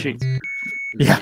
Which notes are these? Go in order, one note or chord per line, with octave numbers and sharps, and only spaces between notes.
C3
C#7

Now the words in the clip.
should. yeah.